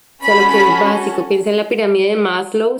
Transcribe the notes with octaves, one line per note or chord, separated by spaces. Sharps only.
C#4 F#4 A4 B5